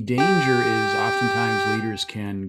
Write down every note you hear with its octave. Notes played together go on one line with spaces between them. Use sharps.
G4 G5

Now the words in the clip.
danger is oftentimes leaders can